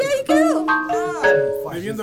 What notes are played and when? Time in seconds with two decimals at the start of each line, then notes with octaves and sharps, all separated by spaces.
0.29 D#4 E4 D#5 F5
0.68 A5 C6 C#6 D#6 G6
0.89 A4 F5
1.23 G#4 C#5 D5 A#5 F#6 G#6